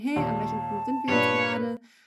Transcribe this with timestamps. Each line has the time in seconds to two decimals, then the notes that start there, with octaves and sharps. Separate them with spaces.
0.16 D#2 A#2 A5
1.09 G2 A#2 B4 C#5